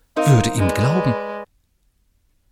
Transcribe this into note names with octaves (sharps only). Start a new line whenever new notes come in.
C4 D#4 A#4 F5
G#3 B4 D5